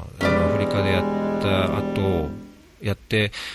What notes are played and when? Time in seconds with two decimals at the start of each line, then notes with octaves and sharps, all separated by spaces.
0.21 E1 G3 G#3 C#4 B4 D5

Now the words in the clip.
な、あのアフリカでやった後やって、